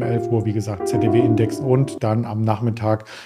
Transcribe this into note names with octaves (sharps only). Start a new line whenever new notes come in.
F4 G4
F4 G4
D#4 F4
E4 F#4
D4 E4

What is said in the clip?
11 Uhr, wie gesagt, ZDW-Index und dann am Nachmittag